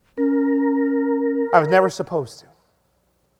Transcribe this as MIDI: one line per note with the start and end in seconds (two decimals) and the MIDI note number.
0.18 1.42 61
0.18 1.88 70